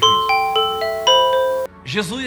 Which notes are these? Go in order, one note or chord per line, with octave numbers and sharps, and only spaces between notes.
A4 C6
G5
A4
E5
C5 B5
C5